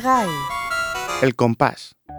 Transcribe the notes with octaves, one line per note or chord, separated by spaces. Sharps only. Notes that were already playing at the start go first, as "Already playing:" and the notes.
C4 E4
B5 D6
F5 C#6
E5 F6
F#4 B4
F3 G#4 D5